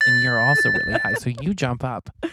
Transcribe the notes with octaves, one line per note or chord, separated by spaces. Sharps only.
A6